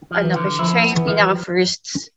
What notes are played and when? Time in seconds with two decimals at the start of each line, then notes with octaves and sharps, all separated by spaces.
0.11 F3
0.23 E3
0.36 D3
0.59 F3 E4
0.83 B3
0.95 E3
1.08 F3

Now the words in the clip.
ano, kasi siya yung pinaka-first